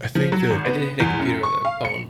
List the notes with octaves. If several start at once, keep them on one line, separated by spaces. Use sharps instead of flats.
F3
F#3
G#1
B3
E2
F#2
C#6
F5
C#7